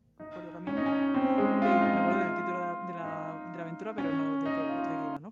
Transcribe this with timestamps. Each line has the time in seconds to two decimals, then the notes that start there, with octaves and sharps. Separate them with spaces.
0.20 D#4
0.67 C#4
0.77 D#4
0.86 C#4
1.14 C4
1.38 G#3
1.62 F4
1.81 D#4
1.85 F4
2.08 F4
3.04 D#4
3.98 C#4
4.45 D#4
4.69 F4